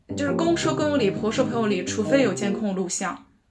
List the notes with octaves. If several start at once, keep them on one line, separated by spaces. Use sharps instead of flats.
G2
F3 A#3 C#4 G4
C#2
C3 D#3
G2
D#3 G#3
A#1
G#2 D#3 G#3 C4
C3
G3 C4
G2
D#3 G#3 D#4 A#4
C3
G3 A#3 F4 G#4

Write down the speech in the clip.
就是公说公有理，婆说婆有理，除非有监控录像，